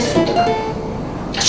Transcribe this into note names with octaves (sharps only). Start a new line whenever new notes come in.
D5
E4
G#4
F5
A4